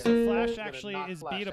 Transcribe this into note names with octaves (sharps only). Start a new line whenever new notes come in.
A#3